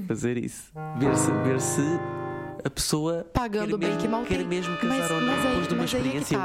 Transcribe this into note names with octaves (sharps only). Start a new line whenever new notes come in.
D#3
G#2 C3 D#3 D#4 G4 B4
G3 C4 F4
D4 G#4 E5
D5 D#6
F#2 C#3 D4